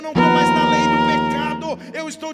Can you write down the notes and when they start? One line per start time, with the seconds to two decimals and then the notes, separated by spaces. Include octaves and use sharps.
0.15 D#2 F3 B3 A#4 B4